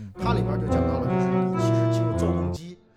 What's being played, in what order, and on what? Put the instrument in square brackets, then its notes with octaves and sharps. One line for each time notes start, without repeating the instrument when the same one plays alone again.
[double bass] A#1 F#3
E2 C4
C3 F#3
A#2 E4
F2